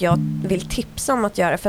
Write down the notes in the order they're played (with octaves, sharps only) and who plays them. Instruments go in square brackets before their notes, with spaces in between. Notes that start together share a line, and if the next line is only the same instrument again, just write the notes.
[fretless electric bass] D#3 A3 D4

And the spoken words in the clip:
jag vill tipsa om att göra, för